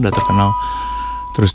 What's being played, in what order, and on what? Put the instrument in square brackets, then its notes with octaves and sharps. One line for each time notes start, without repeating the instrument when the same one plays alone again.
[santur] B5 D#6